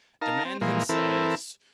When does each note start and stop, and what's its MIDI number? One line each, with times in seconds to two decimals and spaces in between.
0.22 0.44 63
0.22 0.44 70
0.22 0.44 77
0.22 0.44 81
0.22 0.44 82
0.45 0.57 60
0.61 0.83 46
0.61 0.83 52
0.61 0.83 53
0.61 0.83 56
0.61 0.83 58
0.89 1.35 52
0.89 1.35 60
0.89 1.35 64
0.89 1.35 69
0.89 1.35 70